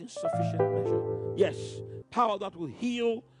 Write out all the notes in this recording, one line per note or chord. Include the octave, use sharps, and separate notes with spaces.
D5
E5
A2 E3 D5 F5
G4 B4
F4 A4